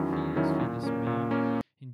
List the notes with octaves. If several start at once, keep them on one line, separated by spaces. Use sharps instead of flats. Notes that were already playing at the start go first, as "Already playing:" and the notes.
Already playing: E2 D#3 F#3 C#4 E4
E2
D#3 F#3 C#4 E4
A#2
A#3 C#4
A#2
A#3 C#4